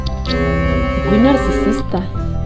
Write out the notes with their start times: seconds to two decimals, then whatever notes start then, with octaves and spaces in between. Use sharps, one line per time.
0.26 E2 C4 C#5
1.03 C#3 G4